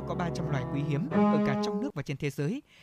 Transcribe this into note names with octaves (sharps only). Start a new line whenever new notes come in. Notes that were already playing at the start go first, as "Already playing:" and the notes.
Already playing: C#2 B2
E3
G#3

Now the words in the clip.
có 300 loài quý hiếm ở cả trong nước và trên thế giới,